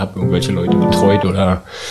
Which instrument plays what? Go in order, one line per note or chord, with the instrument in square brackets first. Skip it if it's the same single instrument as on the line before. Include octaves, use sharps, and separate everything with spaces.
[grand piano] C3
F3 G#3 B3
[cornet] D4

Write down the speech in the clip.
habe irgendwelche Leute betreut oder